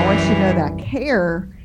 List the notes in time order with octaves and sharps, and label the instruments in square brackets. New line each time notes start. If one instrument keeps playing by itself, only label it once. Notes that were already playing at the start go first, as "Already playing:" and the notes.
Already playing: [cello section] F#2 E3 G3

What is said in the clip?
want you to know that I care